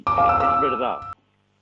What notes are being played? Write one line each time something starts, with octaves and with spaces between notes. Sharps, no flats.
D6
F5
E6
E6